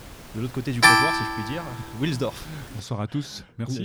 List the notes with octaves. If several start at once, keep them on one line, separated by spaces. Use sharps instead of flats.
E4 G5 A5 D6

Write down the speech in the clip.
de l'autre côté du comptoir, si je puis dire, Wilsdorf. Bonsoir à tous, Une, merci.